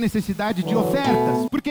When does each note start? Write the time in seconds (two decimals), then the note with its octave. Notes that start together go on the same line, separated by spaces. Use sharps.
0.63 D3 E3 F#3
1.04 B2 A3